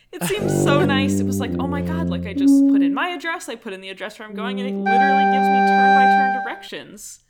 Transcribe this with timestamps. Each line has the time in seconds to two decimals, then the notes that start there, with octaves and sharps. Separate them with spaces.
0.39 G1
0.80 G2
1.45 F2
2.35 C#4
4.31 G3
4.87 G5